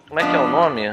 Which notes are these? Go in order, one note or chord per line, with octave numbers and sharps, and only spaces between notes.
F3 G#3 B3 D4 F4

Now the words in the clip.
Como é que é o nome?